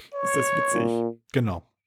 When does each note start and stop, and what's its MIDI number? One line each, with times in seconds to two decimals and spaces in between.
0.14 0.85 73
0.73 1.08 46